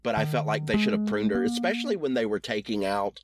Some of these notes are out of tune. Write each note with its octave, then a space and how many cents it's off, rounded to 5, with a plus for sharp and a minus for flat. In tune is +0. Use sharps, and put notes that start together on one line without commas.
D#3 -40
G#3 +25
A#3 +40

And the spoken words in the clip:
But I felt like they should have pruned her, especially when they were taking out